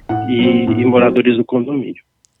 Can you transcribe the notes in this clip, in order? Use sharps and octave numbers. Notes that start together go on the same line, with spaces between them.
A2 F#5
F#3 C4
A2
F#3 C4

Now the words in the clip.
e, e moradores do condomínio.